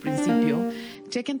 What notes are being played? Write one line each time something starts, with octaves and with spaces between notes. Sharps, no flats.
C4
D4
A#3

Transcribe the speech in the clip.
principio, chequen